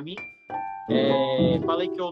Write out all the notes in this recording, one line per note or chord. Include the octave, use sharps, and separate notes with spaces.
D7
G5 A5
A#2 D#3 A3 B3 F#4
C3 C5 G#5 B5
F#1 B1 F#2 A2 C#3 E3
E4 F#4 G4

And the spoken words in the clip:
mim, é, falei que eu